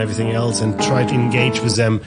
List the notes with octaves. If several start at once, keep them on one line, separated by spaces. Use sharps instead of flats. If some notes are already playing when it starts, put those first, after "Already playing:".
Already playing: B2 A3 E4
G3
G2
D#3 G#3 G#4
A#3
E3 A3 A4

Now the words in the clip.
everything else and try to engage with them.